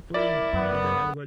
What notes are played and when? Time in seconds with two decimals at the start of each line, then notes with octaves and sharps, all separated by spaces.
0.14 E4 A#4 D5
0.53 F#2 B3